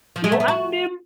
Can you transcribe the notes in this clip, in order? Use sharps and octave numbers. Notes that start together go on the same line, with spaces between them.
F3
G#3
A3
B3
F#4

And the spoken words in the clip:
يؤمم